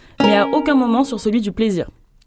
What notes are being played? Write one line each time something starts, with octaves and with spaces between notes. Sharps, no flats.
C#4 A#4